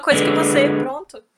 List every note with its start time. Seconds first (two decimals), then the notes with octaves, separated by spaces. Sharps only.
0.12 D3 G#3 B3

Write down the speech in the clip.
coisa que você, pronto.